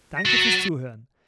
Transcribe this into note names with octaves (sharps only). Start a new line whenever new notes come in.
A#6
F#3 A6
A6
A6